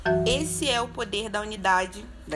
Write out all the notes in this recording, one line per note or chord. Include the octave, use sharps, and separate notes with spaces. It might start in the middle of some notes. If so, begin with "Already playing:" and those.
F#2 E3 F#3 F#4 E5 G6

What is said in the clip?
Esse é o poder da unidade da